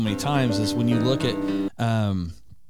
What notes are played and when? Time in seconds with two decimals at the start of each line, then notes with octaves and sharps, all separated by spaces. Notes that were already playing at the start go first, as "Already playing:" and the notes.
0.06 G2 C4
0.34 G2
0.49 D4
0.63 G3
0.91 E3 D#4
1.20 G2
1.48 G3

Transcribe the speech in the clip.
many times is when you look at, um,